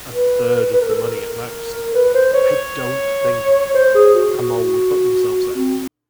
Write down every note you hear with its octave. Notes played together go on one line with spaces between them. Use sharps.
B4
B4
A#4
A4
A#4
B4
C5
C#5
C5
G#4
F#4
C4